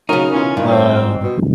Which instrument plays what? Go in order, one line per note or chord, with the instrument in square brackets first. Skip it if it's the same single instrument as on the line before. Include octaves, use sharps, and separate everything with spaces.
[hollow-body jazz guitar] C#3 D#4 [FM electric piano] F#3 C#4 [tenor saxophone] A#4
[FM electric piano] B2 E3 F4 [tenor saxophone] C#4
[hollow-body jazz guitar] G2 [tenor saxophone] D#3
[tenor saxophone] C4
B2